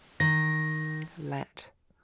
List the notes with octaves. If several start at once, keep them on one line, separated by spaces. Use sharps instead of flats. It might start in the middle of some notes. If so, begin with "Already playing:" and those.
D#3 A#6